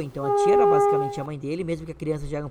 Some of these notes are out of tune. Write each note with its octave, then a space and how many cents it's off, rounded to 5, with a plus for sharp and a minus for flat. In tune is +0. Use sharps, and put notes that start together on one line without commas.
G#4 -40